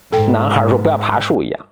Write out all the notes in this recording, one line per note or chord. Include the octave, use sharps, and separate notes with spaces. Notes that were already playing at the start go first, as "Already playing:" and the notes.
G#2 A4 G5